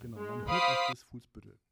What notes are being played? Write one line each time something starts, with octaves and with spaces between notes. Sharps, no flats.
G#3
C5 F5 B5 D6 D#6 B6